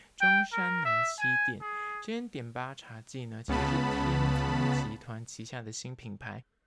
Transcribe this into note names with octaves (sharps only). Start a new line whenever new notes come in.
G5
A#4
E5
G#5
G#4
C#2 C#3 B3 A5 B5